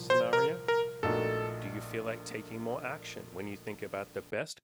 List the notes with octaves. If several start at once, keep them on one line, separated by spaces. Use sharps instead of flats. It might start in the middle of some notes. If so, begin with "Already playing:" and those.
Already playing: C2 A#2 F3
C5
A#4
A#4
A#1 A#2 A3 D#4 F#4 A4